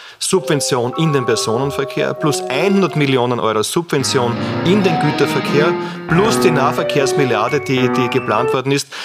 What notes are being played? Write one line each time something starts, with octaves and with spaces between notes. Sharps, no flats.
G4 C5
C#6 E6
D#5
F#3
F#4 F5
G#2
A#2 D3
F2 F#5
D#4 A#4
G#3
F3
C#2
B2
D5
F#4
C#7
B2
D6
E7
A4